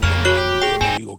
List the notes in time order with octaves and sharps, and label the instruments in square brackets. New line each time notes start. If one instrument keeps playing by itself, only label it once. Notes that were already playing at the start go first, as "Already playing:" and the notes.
[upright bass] F2 [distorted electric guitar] C#3 A#3 [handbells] F6
[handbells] F#4 C#5 F#6
[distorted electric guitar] G4
[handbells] G#4 G5
[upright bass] G#2 [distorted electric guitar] C4 D#4 [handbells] G#5